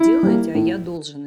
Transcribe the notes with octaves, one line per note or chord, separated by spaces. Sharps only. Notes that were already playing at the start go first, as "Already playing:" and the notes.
Already playing: E4
G3 A#3
A2